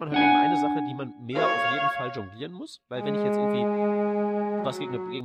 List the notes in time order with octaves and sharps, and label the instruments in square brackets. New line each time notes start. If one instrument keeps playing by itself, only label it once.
[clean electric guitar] D4 F#5 G#5
[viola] C#5 F5
[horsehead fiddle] G#3
F#3